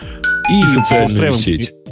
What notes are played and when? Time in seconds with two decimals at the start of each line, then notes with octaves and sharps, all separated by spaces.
0.24 F#6
0.45 G#5
0.62 F6
0.78 A5
0.91 F5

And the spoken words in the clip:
И, и социальную сеть.